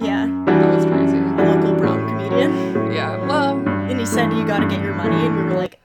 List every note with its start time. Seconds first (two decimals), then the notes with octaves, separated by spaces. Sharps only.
0.01 F#2
0.47 E3 G3 D4 F#4
0.92 F#2
1.38 E3 G3 D4 F#4
1.83 A2
2.29 F#3 C#4
2.75 A2
3.21 F#3 C#4
3.66 G2
4.12 E3 A3
4.59 G2
5.04 E3 A3
5.50 F#3